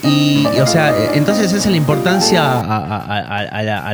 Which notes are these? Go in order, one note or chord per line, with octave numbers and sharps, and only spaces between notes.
C4 D#4 D#5
A2
D5
D#5
A3 F4 F5
D#4 D#5
A2
D4 D5
C4 D#4 D#5
A#2
G3 F4 F5
F5
G5
A#2 A4 A5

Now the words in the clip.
Y, y, o sea, entonces esa es la importancia a, a- a- a la, a